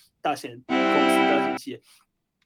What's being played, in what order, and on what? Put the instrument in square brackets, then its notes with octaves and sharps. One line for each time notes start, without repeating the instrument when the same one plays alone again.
[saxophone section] G3 F#5 [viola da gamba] C4 [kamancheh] E4